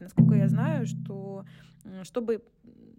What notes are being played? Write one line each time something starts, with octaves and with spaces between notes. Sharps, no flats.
C3 E3 A3 A#3